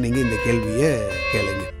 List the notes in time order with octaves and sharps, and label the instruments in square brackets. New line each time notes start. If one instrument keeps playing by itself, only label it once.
[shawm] C#5
[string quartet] B4 [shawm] C5
[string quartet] D5
[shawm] C5 [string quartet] C#5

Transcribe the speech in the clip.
நீங்கள் இந்த கேள்வியை கேளுங்க.